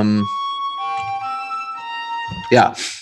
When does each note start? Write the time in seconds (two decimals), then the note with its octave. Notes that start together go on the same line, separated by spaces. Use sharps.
0.18 C#6
0.80 G5
1.24 E6
1.78 A#5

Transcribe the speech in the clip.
Ähm, ja.